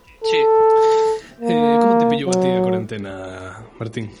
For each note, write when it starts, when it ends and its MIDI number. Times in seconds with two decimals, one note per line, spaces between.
0.24 1.15 69
1.40 2.16 58
2.26 2.77 54